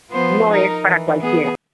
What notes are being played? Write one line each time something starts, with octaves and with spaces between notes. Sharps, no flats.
F3 B3 C5
D#4 A#4
E3
B3 G#4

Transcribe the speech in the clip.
no es para cualquiera.